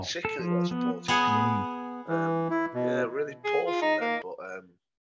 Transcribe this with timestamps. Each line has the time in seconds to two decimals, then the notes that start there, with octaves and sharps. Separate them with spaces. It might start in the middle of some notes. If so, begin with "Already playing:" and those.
0.25 A4
0.39 F3
0.71 B3
1.08 B3 G#4 F#5 G#5
2.08 E3
2.50 E4
2.74 B2
3.44 G#4
3.67 F4
3.82 D#4
4.01 A#3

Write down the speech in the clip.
particularly well supported club. Mm. Um, yeah, really poor from them, but um,